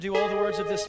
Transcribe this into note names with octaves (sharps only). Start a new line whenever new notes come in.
G#4 A4 D#5